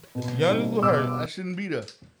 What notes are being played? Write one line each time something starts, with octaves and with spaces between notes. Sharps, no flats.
B2
G3 C4 D#4
B2 D6 E6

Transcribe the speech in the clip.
Giannis was hurt. I shouldn't be there.